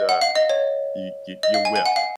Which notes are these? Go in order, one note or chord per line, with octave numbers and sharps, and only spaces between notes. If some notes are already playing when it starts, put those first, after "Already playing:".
Already playing: D#5
F#5
F5
D#5
C#5
D#5
F5
G#5
G#5
F#5
F5